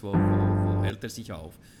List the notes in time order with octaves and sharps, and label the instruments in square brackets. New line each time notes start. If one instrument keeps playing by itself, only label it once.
[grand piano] G1 G2 F3